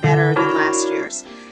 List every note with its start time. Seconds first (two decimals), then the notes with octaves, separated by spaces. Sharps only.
0.04 D3
0.36 D4 E4 F#4 A#4 C#5